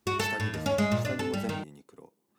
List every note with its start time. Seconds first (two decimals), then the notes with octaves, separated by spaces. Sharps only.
0.07 F#4
0.20 A4
0.40 A2
0.54 D#2
0.66 C#4
0.78 G#3
0.92 A#2
1.05 D4
1.19 A4
1.34 G3
1.49 D#3